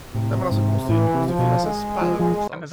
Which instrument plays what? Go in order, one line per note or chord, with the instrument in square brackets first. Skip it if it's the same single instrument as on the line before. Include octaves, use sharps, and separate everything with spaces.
[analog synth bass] A2 [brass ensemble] C3
[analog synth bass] G#2
[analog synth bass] A2 [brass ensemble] E3
[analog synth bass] C3
[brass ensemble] F3
[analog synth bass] B2
[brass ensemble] G#3
[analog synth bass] F3
F3